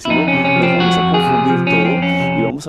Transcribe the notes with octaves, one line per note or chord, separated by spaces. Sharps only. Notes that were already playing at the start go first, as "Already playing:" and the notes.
E4
F2 D#4
C#4
C3
C#4
F3
C4
F2 F#4
F2
G#4
C3
F3
C#4
F2
C4
F2
C#4
C3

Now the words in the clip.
si no, nos vamos a confundir todo y vamos